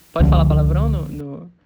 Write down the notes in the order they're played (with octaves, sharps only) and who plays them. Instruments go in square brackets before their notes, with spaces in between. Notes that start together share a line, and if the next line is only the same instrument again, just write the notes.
[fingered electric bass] C#2 D3 F3